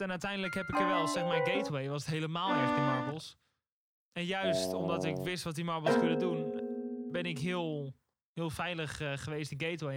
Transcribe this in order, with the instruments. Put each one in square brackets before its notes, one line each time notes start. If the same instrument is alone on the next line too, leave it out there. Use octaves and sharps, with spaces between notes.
[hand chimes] F6 C7
[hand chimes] D4 A5 C6 [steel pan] D5 G5 D#6
[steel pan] E5
[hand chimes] C5 G5
[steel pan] B4
C#4
[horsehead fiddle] B3 D4
[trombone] F#2 [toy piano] E5
[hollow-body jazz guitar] A#3 B3 G#4 A#4 C5 E5